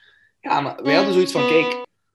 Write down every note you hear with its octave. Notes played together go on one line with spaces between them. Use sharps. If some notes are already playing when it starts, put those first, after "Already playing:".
C#4
B3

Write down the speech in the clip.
Ja, maar wij hadden zoiets van, kijk,